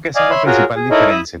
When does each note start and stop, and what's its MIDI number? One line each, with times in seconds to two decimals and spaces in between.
0.16 0.30 74
0.16 0.30 75
0.16 0.30 77
0.16 0.30 80
0.30 0.43 73
0.30 0.43 76
0.30 0.43 83
0.30 0.43 84
0.46 0.64 65
0.46 0.64 66
0.46 0.64 68
0.46 0.64 70
0.46 0.64 73
0.76 0.89 68
0.91 1.09 63
0.91 1.09 64
0.91 1.09 69
0.91 1.09 70
0.91 1.09 73
0.91 1.09 75
1.09 1.20 64
1.09 1.20 76
1.09 1.20 87